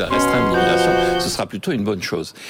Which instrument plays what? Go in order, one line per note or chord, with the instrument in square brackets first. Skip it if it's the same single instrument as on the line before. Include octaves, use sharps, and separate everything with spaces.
[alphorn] B2 [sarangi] C#4 [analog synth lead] C6
[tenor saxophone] F3 [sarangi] F#4 [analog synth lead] G6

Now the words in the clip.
à restreindre l'immigration, ce sera plutôt une bonne chose.